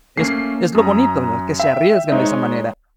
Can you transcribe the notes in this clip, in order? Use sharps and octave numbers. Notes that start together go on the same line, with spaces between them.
A3 A#3 C#4 C7
F#2 A#5 D#6
E5 G5
G#3 D#4 C5 C#5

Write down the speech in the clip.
es, es lo bonito, que se arriesgan de esa manera.